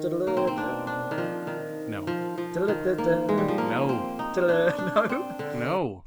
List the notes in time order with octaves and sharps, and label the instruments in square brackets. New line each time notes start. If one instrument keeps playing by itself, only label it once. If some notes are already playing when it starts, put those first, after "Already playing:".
Already playing: [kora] D#3
A#3
C4
C4
D4
D4
D#3
F3
D#3
F3
F3
D#3
A#3
G#3
G3
F3
A#3
C4
D#4
D4
D4
C4
D3